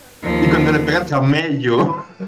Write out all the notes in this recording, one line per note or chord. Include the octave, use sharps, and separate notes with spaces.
D#2 F3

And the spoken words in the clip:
y cuando le pega el camello,